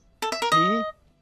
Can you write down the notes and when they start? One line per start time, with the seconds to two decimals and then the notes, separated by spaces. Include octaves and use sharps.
0.22 A4
0.32 E5
0.42 A#4
0.52 D#5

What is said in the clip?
Sí,